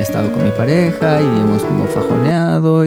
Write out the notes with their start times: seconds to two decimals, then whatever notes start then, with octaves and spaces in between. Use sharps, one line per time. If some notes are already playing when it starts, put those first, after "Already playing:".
Already playing: C#5 D#5
0.09 D4
0.24 A#3
0.39 A2 B4 C#5
0.55 A3
0.70 D4
0.86 A3
1.01 C4 A4
1.12 G#3 G#4
1.24 G4 A4
1.32 F3
1.47 D4
1.62 D#3 E4 F#4
1.78 B3
1.84 A#4
1.94 C#4 A4
2.09 A#3 G#4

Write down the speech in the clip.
estado con mi pareja y hemos como fajoneado